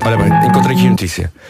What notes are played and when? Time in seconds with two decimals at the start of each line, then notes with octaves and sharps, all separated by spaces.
0.02 A2 A5
0.17 E3 G#3 A5
0.31 A2 G#5
0.46 F#3 G#5
0.60 C3 A5
0.74 F#3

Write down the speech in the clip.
Ora bem, encontrei aqui a notícia.